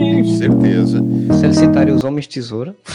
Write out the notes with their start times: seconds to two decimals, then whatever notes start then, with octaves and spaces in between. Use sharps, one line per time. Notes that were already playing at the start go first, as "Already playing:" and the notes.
Already playing: A#2 F3 G#3 E4
0.47 B2 G3 A#3 C#4
1.30 F#2 D#3 G3 A#3 D#4
1.57 D#4